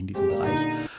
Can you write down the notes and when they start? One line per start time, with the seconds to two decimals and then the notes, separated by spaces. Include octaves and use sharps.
0.14 G#3 C4 G4
0.29 G3 A#3
0.43 A#2 D3 D#4